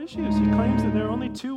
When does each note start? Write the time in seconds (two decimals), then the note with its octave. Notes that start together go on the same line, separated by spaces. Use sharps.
0.14 D2 A2 G#3 D#4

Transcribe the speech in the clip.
issues. He claims that there are only two